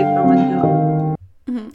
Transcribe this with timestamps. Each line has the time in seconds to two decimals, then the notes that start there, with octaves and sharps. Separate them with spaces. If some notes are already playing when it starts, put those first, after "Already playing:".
Already playing: G2 D3 F5 G5
0.24 C4
0.63 D#3